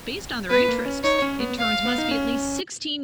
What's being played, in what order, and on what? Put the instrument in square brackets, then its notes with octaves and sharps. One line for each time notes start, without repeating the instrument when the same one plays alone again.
[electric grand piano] B3 [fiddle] B4
[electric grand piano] A#3
C#4
[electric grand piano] D#4 [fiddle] C#5
[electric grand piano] C#4
B3
[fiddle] F5
[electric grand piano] B3
D#4
C#4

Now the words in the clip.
based on their interests. Interns must be at least 16